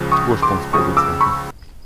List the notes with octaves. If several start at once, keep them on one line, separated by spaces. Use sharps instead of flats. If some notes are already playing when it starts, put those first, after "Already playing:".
Already playing: C#2 C#3 F3
C#6 D#6
C6 D6
C#2 C#3 F3 C#6 D#6
D6 E6
B5 C#6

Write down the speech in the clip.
Ursprungsproduzenten.